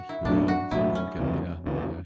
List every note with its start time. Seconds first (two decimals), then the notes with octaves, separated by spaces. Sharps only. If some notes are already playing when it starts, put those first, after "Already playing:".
Already playing: F#4
0.09 E4
0.24 B1 A2 F#3 D4
0.48 F#4
0.71 B1 A2 F#3 E4
0.95 C#4
1.18 D2 C#3 E3
1.66 D2 C#3 E3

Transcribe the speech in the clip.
ich höre, sie würden gern mehr, mehr